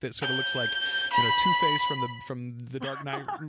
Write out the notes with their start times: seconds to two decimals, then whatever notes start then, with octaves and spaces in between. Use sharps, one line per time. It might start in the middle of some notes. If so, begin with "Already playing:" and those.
0.23 G6
1.13 B5